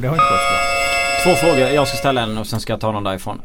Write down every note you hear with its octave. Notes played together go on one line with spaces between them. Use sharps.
C#5 F5 D#6 E7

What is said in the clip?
det har inte gått så bra. Två frågor. Jag ska ställa en och sen ska jag ta någon därifrån.